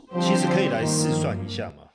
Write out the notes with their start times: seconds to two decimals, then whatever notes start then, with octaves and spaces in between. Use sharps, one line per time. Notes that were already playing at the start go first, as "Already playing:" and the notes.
0.13 D3 F3 G3 C4 G4 C5
0.80 G2 D#3 F3 A#3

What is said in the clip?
其实可以来试算一下嘛。